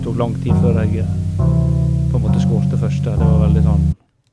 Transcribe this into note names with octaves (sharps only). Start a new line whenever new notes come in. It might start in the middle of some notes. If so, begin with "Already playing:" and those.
Already playing: F1 F2 C3
G#1 F#2 D#3 F#3
D2 C3 E3
F2 C#3 F#3
D#2 D3 F3